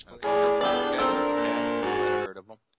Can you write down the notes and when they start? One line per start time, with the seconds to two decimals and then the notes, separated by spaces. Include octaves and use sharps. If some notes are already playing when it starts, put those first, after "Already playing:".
0.23 A2 G#4 D5
0.61 E2 B3 D4 G4 A4 D5
0.99 F3 C4 A4 A#4
1.37 A#2
1.82 G#2 F#4